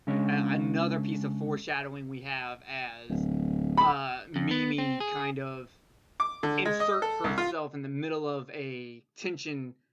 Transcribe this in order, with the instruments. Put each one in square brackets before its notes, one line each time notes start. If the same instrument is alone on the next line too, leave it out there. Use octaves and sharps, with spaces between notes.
[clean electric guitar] C#3 G#3 C#4 D4
[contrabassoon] D1
[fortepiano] B5
[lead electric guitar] F2
B3
C4
G#4
[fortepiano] D6
D3
G#3
D#5
A4
C2
F4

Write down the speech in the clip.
Uh, another piece of foreshadowing we have as uh, Mimi kind of insert herself in the middle of a tension